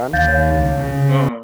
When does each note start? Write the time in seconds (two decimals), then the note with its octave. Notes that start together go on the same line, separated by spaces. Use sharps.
0.13 D#2 F5 G6 A6
0.28 C#5 F5
0.54 C#2
0.78 C#3